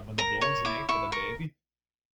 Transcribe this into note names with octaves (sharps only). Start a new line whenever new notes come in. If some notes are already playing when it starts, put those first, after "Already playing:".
A#4 A#5
C#5 C#6
E4 D6
E4 C#6
A#4 C#6